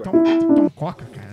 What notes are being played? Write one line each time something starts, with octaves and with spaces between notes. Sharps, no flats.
E4
D4